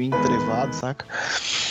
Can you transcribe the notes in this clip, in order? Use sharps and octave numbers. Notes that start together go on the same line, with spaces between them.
E2 D#3 G#3 B4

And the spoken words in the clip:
e entrevado, saca?